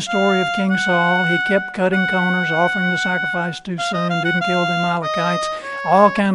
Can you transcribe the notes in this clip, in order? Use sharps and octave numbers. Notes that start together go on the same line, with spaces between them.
F5
F#5
F#5
F5
D#5
F5
F#5
F5
D#5
C#5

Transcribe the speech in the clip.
story of King Saul. He kept cutting corners, offering the sacrifice too soon, didn't kill the Amalekites, all kind